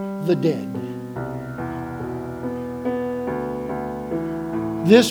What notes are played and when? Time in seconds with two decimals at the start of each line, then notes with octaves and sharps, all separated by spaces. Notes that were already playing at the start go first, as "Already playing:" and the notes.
Already playing: G3
0.32 C4
0.75 B2
1.16 C2
1.58 E2
2.00 B2
2.43 B3
2.85 B3
3.27 D2
3.69 D2
4.11 E3
4.53 A2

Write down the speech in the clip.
the dead. This